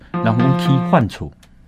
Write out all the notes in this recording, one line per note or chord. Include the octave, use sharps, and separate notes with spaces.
F3
F3
F3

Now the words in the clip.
人工梯换储，